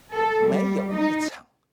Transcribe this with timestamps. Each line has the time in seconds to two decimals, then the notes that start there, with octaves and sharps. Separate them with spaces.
0.12 A4
0.43 G3
0.89 D#4